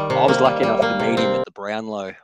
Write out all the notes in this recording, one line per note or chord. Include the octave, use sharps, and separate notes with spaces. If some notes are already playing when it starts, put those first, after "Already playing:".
Already playing: D#3 G3
C3
A#3
G3
G3
A#3
C3
C4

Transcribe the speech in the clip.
I was lucky enough to meet him at the Brownlow.